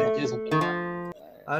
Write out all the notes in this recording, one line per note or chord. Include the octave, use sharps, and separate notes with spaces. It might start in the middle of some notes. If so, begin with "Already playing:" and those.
Already playing: A3
D#3
F3